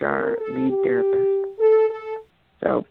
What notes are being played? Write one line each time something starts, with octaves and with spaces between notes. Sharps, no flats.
A#4
A4
G4
A4
A4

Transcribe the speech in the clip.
our lead therapist. So,